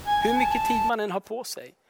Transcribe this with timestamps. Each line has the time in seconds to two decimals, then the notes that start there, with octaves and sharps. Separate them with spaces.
0.07 G#5
0.22 G#5
0.37 A5